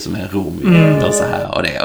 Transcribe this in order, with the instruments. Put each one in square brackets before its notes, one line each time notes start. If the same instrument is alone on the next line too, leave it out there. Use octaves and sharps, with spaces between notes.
[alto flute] G#3 [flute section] D5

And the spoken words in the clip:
som är Romeo. Mm. Och så här och det.